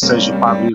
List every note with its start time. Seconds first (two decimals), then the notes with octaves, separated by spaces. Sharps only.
0.02 C3 A#3 C#4
0.17 G3
0.32 G3
0.47 G3